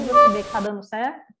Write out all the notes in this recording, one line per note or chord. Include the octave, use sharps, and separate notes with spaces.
D5